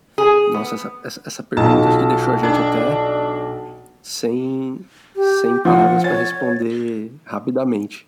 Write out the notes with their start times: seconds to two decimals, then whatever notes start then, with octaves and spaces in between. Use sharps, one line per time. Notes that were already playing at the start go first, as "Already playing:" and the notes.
0.18 G#4
0.54 B3
1.57 B1 F4 A5
2.43 D4 D5
5.16 G4
5.65 F3 F#5
6.04 C#5 A6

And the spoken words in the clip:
Nossa, essa, essa, essa pergunta acho que deixou a gente até sem, sem palavras para responder rapidamente.